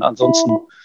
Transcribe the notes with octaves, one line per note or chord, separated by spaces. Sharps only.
E4
E4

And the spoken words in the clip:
Ansonsten